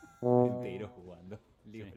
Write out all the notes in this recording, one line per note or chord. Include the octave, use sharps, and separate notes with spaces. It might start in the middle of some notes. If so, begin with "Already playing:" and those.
B2